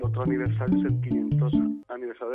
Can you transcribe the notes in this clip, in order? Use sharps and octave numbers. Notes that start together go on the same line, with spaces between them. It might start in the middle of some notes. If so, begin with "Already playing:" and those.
A2
E3 D4
A2
F#3 D4
B2
A3 D4
D3
A3 D4